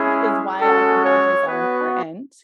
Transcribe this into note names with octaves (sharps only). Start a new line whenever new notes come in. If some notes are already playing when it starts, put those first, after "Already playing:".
Already playing: G#3 C#4 E4 G#4
G#3 C#4 F#4 A4
C#5
B3 F#4 B4